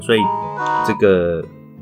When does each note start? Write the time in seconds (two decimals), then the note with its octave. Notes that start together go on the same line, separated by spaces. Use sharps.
0.18 A#5
0.22 G#3 B5
0.57 D#4 F#4 B4 B5
0.66 A#5
0.74 B5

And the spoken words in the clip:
所以这个